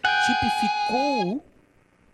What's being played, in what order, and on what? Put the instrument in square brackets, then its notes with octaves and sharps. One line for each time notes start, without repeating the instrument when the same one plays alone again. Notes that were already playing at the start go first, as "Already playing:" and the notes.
[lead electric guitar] G#4 [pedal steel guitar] F#5 G5